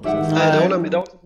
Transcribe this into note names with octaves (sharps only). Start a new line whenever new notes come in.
G#2 G4 E5 F#5
F#2 D4 D#4